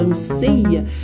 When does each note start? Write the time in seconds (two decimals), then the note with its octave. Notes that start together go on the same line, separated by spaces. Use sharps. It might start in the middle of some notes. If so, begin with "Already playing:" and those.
Already playing: A2
0.11 E3
0.30 C#3
0.47 G#3
0.65 G#3